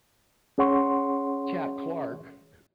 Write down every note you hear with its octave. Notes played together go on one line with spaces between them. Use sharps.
C#4 G#4 C#5 F#5 C6 C#6